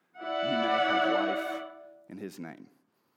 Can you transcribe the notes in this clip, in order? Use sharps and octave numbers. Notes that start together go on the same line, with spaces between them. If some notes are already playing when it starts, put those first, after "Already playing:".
E4 D5 F#5